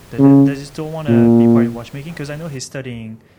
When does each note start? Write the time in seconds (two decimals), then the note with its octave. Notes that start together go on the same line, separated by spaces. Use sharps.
0.19 C#3
1.08 A#2